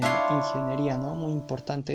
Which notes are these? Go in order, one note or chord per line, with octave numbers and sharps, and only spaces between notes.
D4 E4 F4 C#5 C6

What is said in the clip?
ingeniería, ¿no? Muy importante